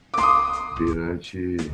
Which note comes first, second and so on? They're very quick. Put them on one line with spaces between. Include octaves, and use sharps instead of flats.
D6 C6 D#6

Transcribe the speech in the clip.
Perante